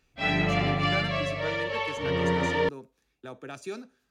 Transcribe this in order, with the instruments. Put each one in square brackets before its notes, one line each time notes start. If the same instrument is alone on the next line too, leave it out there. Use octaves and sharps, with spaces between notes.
[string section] G1 G2 D3 F3 E5 G5
D5 F5
D5 F5
C#5 E5
A#4 D5
A4 C#5
F2 C#3 F3 A#4 D5